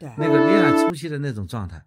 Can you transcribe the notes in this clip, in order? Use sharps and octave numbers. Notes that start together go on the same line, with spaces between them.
D4 E4 A4